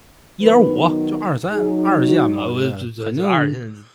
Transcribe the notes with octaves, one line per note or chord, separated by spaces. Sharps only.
D#3 F#3 B3 D#4 B4
F#3 D#4 G#4
F#4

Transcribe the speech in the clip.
一点五，就二三二线嘛，肯定二线